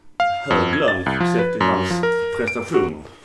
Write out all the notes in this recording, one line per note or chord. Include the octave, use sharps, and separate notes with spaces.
F5
F2
G#6
A6
C2
F3
B4
F#2
F3
A#4
D7
F#4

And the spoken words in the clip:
hög lön sett till hans prestationer.